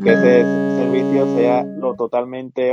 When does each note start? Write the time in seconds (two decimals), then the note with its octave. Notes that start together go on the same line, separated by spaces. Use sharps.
0.08 C#3 G3 D#5 G#6